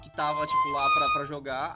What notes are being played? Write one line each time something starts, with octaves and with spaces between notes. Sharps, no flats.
C6
C6
D#6